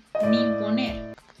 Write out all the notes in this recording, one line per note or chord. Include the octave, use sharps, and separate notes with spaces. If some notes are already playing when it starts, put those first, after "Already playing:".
D#5
A2 D5